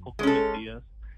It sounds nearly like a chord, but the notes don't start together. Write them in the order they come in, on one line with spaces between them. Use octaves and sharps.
G#3 C#4 A4